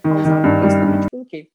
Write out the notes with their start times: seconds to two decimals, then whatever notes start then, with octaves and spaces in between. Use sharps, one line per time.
0.04 D#3
0.25 D#3
0.44 G2
0.63 G3
0.83 G2